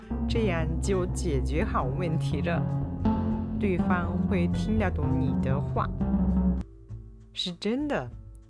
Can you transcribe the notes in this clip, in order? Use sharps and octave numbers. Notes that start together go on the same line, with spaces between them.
C2 A#3
B2
C2
B2
C2
C2
F1
C#3
C#3
F2
C#3
F1
F2 A3
F1
F1
F1 G3
F2
F2
F#1
E2
C3
E2 F#3
C3
F#1
C2 G3
G3
F#3
C2
F#3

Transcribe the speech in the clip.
这样就解决好问题了。对方会听得懂你的话，是真的。